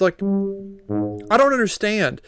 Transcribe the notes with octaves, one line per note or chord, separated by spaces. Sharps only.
G3
G#2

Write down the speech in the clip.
like I don't understand.